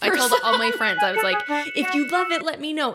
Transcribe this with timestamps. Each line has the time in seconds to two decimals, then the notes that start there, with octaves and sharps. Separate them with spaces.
0.14 D5 F#6
0.31 B5
0.47 C#6 B6
0.50 F#7
0.64 B5
0.81 A5 F#6
0.97 G#5
1.14 A4 C#7 E7
1.31 G#4
1.48 D4 F#6
1.82 F#4 C#7 E7
2.15 F#4 E6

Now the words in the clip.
I For told some. all my friends, I was like, if you love it, let me know.